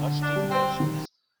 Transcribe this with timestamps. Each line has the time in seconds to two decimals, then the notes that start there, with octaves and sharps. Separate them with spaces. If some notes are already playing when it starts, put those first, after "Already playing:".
Already playing: D3
0.22 D4
0.36 G3
0.51 C4
0.80 D#3